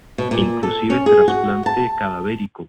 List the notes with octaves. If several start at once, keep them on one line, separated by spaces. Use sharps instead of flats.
B2
A#2
A4
C#4
G#4
F#4
A5